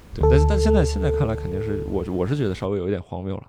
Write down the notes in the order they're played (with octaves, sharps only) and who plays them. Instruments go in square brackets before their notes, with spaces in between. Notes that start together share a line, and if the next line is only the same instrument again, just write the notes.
[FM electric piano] D2 A4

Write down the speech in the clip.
对，但是但现在现在看来，肯定是我我是觉得稍微有一点荒谬了。